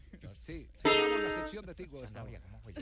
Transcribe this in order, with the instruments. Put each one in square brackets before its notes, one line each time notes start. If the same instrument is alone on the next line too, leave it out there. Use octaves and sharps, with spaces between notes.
[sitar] D#4 A4 [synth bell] G#4 C7 F7